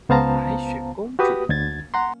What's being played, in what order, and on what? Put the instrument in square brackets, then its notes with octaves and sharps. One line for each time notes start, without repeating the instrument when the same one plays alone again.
[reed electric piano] C#2 B3 C5 F5 A5 A#5
F#4 G4 B4 D#6
D2 D3 G#6 A6
F#5 A#5 C6